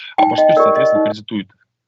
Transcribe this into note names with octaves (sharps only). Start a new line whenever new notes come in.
D#4 G5
D#5
G4 A#4 D5
D#5
D#4